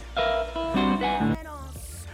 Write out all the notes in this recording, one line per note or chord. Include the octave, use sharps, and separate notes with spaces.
A#4 B4 E5 F5
E4
G3 C4 D4 F#4 C5
B4 F#5 G#5
D2 A2 D3